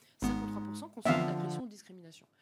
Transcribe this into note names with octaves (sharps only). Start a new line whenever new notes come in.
G#1 G#2 B3
D3 E3 F3 B3 C4 E5 F5